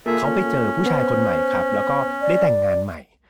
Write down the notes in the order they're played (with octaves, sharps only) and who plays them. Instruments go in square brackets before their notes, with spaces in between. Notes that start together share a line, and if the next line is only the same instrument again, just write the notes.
[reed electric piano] A#3 F4 A4 [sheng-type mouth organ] G#4 E5
[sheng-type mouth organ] C#4
[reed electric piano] B3 [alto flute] C5
[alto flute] D5